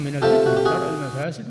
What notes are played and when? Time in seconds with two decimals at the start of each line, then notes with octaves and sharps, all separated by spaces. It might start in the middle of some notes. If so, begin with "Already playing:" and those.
0.22 C3 F3 A3 G4 A4
0.46 F#4
0.57 G4
0.65 F#4 G#4